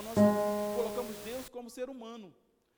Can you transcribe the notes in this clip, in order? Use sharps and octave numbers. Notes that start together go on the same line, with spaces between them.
G#3